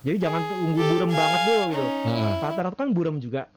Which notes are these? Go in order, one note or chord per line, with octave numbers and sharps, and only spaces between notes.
G#4
G4 A4
F5 G#5
C#4 D#4
E4